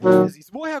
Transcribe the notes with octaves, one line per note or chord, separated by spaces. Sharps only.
A#2 D#3 F#3